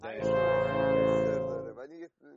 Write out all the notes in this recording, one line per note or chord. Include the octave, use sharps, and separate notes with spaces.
A1 C#3 C5